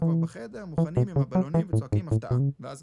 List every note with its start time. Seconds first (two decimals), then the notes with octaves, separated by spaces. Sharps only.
0.02 E3
0.78 E3
0.97 B2
1.16 C#3
1.35 F#3
1.54 E3
1.73 A2
1.92 G#2
2.11 A2
2.31 B2
2.40 C#3